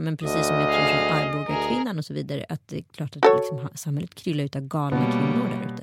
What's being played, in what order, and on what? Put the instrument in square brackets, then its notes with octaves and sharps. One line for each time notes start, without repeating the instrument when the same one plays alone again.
[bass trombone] D2 [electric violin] D#5
[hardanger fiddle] G#4 F5
[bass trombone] D2 [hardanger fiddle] G#4 A#4
[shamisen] F#4 A4 C#5
[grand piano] B2 B3 [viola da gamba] G3 A#3 C#5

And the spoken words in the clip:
Men precis som jag tror som Arboga kvinnan och så vidare. Att det är klart att liksom, samhället kryllar ut av galna kvinnor där ute.